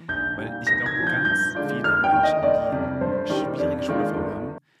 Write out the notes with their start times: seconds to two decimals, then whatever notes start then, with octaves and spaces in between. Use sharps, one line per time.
0.08 A#1 G6
0.38 A#2 G3
0.67 C2 A#6
0.86 G#6
0.96 A#2 F3
1.07 G6
1.25 G2 G6
1.55 D3 G#3 D4 F4
1.84 F1 F6
2.04 G5
2.13 D#2 D#3
2.23 D#5
2.42 G1 D5
2.72 F2 C3 G3
3.01 G2 C5
3.29 D#3 G3 D4 G4
3.58 F2 D5
3.89 D#3 G#3 D4 F4
4.17 G1